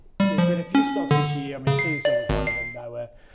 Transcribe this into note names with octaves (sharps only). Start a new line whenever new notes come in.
G3
F3
C#4
D3
C#3
C7
D5
G#1
C7